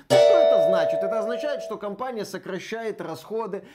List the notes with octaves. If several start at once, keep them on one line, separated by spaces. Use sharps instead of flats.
A#4 D5 E5 F#5